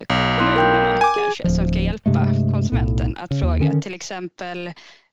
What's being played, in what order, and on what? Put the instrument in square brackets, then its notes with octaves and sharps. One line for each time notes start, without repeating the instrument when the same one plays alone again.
[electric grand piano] B1
[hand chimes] E4 C6 F#6
A#4 G5 G6
[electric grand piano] G#5 D6
[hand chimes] G#4
[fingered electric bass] D1 F3
G2 C3 G#3 A3
B1 A2
C#3
D#2
D3 D#3 C#4